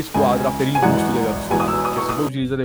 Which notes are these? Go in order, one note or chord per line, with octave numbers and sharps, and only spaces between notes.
C#2 C#3 G#3 G#5
G#5
G#1 F#2 E3 G#3 F#5
E2 B2 G#3 G#5
D#6
E6
D#6
C#6
D#6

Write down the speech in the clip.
in squadra per il gusto di averlo in squadra. Cioè, se voi utilizzate